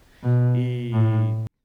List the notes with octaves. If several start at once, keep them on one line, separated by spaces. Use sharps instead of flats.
B2
A2